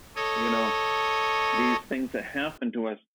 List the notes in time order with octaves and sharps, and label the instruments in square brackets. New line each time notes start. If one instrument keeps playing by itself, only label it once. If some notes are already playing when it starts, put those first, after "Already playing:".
[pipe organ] A4 C#5 D#5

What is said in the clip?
you know, these things that happen to us